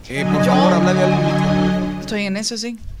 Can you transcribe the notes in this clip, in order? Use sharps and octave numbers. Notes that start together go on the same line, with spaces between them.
D3 F#3 D#5 G#5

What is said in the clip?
Eh, por Yo- favor, hablarle al micrófono. Estoy en eso, sí.